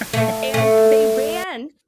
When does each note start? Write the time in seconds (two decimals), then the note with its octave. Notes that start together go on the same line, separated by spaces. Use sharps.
0.13 A3
0.54 A3